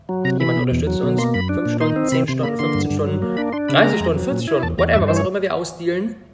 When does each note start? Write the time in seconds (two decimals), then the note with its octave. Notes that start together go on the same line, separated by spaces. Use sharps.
0.09 F#3
0.24 C3 A#5
0.40 E3 B5
0.56 B2
0.71 E2
0.87 F#3
1.03 B2
1.18 A#3 C6
1.34 F#2 B5
1.49 D4
1.66 A#2
1.81 D#4 C6
1.96 C4
2.12 C3 B5
2.28 C3 C6
2.43 A#3 B5
2.59 D3 C6
2.74 G2
2.90 G2
3.06 F#3
3.22 A#3
3.37 D4 B5
3.53 D4 C6
3.69 C#3 B5
3.84 G#3 A#5
4.00 F2
4.16 F#3
4.31 A#2
4.48 E4
4.63 E2 A5
4.78 E2 A#5
4.93 G2 E5
5.08 E3 C5
5.16 C#5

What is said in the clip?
Jemand unterstützt uns 5 Stunden, 10 Stunden, 15 Stunden, 30 Stunden, 40 Stunden, whatever, was auch immer wir ausdealen,